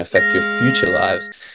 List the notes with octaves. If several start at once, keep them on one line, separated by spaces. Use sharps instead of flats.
G#3 F5 A#6